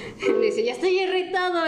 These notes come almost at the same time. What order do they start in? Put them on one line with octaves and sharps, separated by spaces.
G4 B4 F4